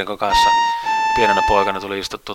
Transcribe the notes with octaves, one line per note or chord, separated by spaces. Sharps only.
A#5
A5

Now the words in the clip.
jonka kanssa pienenä poikana tuli istuttu